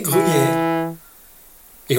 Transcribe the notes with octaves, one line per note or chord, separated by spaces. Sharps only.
E3